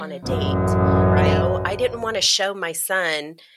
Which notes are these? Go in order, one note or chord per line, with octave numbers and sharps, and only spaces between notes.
A1 F#2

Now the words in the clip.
on a mm. date. Right. You know, I didn't want to show my son